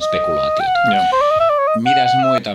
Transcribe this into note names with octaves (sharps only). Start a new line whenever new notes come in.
D#5
G5
F#5
F5
F#5
C5
D5
D#5
E5
D5
C#5
D#5
F#5
F#5
E5